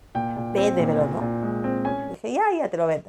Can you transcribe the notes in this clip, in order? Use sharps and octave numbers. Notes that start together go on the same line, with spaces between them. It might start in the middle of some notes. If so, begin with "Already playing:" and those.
A#2 G5
A#2
C4
A#2
A#2
A#2
G#3
C4
C#4 G#5